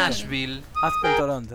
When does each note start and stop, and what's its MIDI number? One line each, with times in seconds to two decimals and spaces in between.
0.76 1.02 87
1.03 1.20 68
1.03 1.20 70
1.03 1.19 79